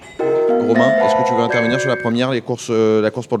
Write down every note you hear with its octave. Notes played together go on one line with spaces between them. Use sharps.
E4 F#4 A#4 D#5 G5
B3 F5
A3 C5 E5 F5 A6 A#6
B4 C5 F#5 A5 B5
F#4 D5 G6 G#6 C7 C#7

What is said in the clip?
Romain, est-ce que tu veux intervenir sur la première, les courses, euh, la course pour